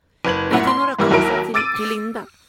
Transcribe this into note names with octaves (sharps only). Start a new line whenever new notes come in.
F#1 B4 G#6 F#7
G2 A#2 E4 F#5
C6
G#2 E3 G3 A#3 E4
D#2 F#3 E4 A#4 D7
D6 E6 A6 D7 D#7